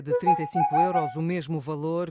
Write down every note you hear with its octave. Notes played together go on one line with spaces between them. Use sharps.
B4
G#5
F#5
G#5
F#5
G#5
F#5